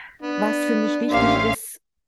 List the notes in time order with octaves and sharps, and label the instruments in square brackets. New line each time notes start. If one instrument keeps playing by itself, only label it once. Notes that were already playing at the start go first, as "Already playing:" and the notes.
[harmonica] B3 [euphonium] D4
[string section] A1 C#4 F5 [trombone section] A#3 G4 [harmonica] C5 E5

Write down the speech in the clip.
was für mich wichtig ist,